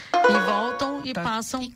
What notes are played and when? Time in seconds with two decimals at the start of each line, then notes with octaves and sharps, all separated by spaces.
0.14 F4
0.24 B4
0.34 C#5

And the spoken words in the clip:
e voltam e tá, passam.